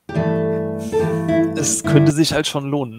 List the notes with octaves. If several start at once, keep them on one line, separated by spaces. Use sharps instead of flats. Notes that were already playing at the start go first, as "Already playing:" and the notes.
G4
G2 E3 A3 A4
A4
G2 E3 A3 G4
E4
D4
G2 D3 G3 B3 E4